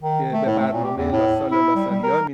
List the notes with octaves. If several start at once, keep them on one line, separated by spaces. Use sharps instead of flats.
D#3
A3
A2
A3
A#2
G4
E2
A2
E4
G3
G3
A#4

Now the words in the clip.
که به برنامه لاسال و لاسالیا می